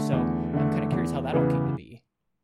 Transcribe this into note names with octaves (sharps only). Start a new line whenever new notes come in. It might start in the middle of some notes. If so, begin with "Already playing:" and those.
Already playing: D3 A3
E2
D3 A3
E2
C#3 E3 B3